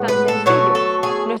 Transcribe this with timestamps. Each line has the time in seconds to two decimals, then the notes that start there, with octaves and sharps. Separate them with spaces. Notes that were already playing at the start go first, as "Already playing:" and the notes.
Already playing: A2 G#3 B3
0.08 B4
0.28 A4
0.46 B2 F#3 A3 C#5
0.75 A4
1.03 G#4